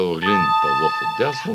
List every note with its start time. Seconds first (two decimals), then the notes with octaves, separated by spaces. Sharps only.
0.23 A5 D#6 A6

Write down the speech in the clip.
Орлин Павлов от дясно,